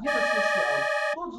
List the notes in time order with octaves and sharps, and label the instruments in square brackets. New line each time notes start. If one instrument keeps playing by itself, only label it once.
[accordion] D5 D#5 G#5